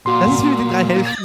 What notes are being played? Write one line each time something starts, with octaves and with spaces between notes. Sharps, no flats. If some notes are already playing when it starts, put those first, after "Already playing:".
A#2 F#4 C6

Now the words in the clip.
Das ist wie mit den drei Hälften.